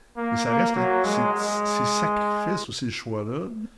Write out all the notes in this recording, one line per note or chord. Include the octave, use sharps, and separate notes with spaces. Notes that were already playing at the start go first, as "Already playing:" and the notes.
A#3
A#3
F#3
G#3
G#3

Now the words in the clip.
Mais ça reste que ces, ces sacrifices ou ces choix-là